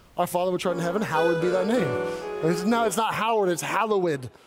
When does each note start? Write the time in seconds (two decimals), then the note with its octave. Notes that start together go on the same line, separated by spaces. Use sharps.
0.67 G3 A#3 C#4
1.14 G#4 B4
1.40 D3 A#3 D4 A4
1.75 G#2 E3 F#3 D4
2.22 F#3 G#3 G#4
2.72 G2 B2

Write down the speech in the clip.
Our Father which art in heaven, hallowed be thy name. I said, No, it's not Howard, it's hallowed.